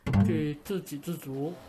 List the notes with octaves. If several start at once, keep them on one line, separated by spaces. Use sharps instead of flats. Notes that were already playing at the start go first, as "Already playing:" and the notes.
C#3
G2
A2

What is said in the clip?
去自给自足。